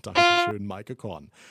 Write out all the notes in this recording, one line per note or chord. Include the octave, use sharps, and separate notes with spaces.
F4